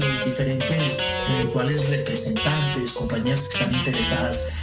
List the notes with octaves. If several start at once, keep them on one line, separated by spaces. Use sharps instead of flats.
G#3 C5
C5
A3 D5
F3
C5
F#3
B4
A4
A#4
B4
C5
F#3
B4
B4
G3
F3
E3
C5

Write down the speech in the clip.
los diferentes eventuales representantes, compañías que están interesadas